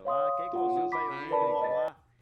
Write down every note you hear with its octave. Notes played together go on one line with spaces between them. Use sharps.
C#5 F5 C6 D#6
F4 F#5
B5 D6 B6
A#4 B4 D5 A5 B5
D#5 A6